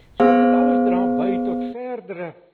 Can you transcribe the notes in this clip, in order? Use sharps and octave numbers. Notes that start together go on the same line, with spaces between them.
B3 G#4 C5 F5